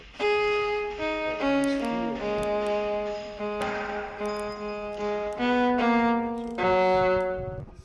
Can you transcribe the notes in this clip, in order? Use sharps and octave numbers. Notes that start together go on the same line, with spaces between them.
G#4
D#4
C#4
A#3
G#3
G#3
G#3
G#3
G#3
B3
A#3
F#3